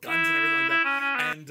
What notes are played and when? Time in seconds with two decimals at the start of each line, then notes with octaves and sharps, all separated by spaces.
0.09 E4
0.70 E4
0.85 C#4
1.00 C#4
1.16 B3